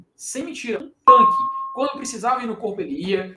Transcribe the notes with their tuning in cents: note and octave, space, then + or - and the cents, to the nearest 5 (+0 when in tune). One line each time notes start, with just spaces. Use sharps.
C6 +45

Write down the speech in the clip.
Sem mentira, um tanque. Quando precisava ir no corpo, ele ia.